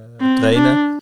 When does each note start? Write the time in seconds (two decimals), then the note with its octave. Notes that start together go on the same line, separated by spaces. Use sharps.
0.21 C4
0.55 D4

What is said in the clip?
trainen.